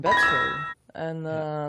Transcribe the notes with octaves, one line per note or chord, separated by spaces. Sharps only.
B5
A#6
G#6
E6
A#6